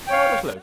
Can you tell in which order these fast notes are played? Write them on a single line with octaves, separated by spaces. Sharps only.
G5 C#5 F5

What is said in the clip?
Oh, dat is leuk.